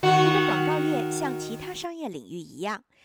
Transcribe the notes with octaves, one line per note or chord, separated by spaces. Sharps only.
D#3 F#4